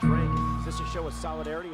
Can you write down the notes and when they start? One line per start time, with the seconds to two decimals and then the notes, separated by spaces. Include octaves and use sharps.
0.02 A#1 D#3 A#3 C#6